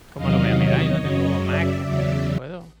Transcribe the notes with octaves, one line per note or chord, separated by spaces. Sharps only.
E2 C3 D#3 F#3 D#5 F5
C#5 D#5
F#2 C#3 F#3 C#5 D#5
D5 E5
E2 C#3 F#3 D5 E5